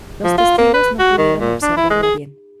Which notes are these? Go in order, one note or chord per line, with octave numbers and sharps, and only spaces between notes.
F3
F4
A#3
B4
F#4
D#3
A#2
D4
E4
G#3
G#4